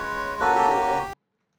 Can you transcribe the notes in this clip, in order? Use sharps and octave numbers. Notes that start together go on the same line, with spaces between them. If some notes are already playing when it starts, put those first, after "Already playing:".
Already playing: G#3 C#4 F4 B4 C#5
A#3 C#4 F#4 A4 B4
G4 A4
G4